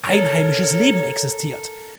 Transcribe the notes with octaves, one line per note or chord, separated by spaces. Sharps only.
A4 A#4 C#5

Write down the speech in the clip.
einheimisches Leben existiert.